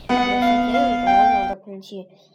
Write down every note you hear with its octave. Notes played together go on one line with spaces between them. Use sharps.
B3 F#5
F5
F5
G5